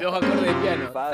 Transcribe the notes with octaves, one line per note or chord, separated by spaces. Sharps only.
G2 G#3 A#3 C4 C#4
F#2 C3 F4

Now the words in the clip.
Dos acordes de piano.